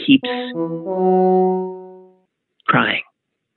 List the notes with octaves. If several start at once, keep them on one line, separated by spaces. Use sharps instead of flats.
B3
E3
F#3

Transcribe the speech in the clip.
keeps crying.